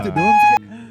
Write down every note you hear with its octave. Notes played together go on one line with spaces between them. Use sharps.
G#5